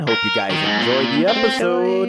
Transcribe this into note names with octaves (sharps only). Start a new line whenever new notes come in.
A#4
D#3
G#2
A#2
C4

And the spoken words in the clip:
Hope you guys enjoy the episode.